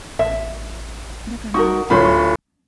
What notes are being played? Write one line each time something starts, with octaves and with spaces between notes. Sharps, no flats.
A1 E5
D#4 F#4 A#4 C#6
D1 F4 C5 C#5 B5